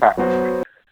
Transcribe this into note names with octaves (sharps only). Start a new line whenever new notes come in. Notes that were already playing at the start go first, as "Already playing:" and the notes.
F#3 B3 F#4 C5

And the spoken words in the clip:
Uh.